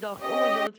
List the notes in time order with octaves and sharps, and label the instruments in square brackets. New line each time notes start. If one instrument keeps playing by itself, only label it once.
[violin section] C#4 G4 D#5